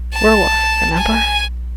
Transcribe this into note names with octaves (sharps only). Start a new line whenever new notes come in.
A5
G#5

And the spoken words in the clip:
Werewolf, remember?